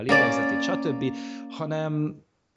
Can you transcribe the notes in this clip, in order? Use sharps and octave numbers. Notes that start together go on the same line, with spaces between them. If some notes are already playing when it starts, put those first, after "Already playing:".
A#3 C#4 D5